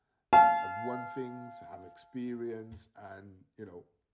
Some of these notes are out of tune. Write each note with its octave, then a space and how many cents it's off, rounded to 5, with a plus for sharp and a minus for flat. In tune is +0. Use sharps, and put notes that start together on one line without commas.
F5 -15 A5 -35